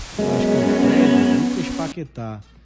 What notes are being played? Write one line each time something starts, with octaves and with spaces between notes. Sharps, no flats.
F#2 G#3 B3 C#4